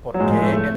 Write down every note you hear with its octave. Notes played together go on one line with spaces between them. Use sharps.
F#3
A2 F3 G#3
G#3
A3
A3